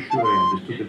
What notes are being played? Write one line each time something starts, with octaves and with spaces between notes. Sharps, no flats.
A5
F5
C6